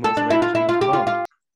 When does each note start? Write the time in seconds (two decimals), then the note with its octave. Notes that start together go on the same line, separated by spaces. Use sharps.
0.04 A4
0.17 D4
0.30 E4
0.42 F4
0.55 E4
0.69 F4
0.81 G4
0.93 F4
1.07 F4